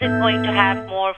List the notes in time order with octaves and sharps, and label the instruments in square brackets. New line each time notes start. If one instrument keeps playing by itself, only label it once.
[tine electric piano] G#2 B3 G6 [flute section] A4 E5 E6